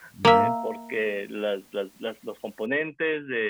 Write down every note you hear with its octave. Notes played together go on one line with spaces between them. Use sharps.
A#3 E5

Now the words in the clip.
Yeah. Eh, porque las, las, las, los componentes